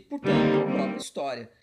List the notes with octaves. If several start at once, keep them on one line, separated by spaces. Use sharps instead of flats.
D3 D#3 G3 A#3 C4 D#4
G3 A#3 C4